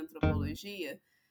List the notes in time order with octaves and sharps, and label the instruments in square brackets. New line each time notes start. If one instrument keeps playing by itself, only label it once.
[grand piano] F#1 [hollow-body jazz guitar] D#3